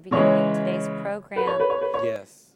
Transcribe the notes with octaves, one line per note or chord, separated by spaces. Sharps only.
C#3 E3 G#3 C#5
B4
C#5
B4
C#5
B4
C#5